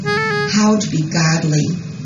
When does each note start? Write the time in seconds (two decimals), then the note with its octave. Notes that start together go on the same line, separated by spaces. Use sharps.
0.06 G#4
0.18 A4
0.31 G#4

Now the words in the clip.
how to be godly